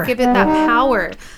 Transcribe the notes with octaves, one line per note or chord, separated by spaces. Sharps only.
B3
G3
D#4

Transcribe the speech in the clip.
Don't give it that power,